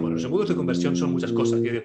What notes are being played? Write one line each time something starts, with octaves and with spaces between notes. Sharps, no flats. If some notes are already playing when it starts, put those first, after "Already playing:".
Already playing: E2
F2
A#2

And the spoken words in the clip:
Bueno, los embudos de conversión son muchas cosas.